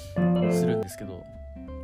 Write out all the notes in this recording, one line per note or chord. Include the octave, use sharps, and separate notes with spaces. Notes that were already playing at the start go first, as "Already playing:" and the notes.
F3 D5
D5
A3 C5